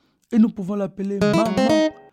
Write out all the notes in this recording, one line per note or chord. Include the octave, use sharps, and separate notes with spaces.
G#3
E4
F#3
C4
D#4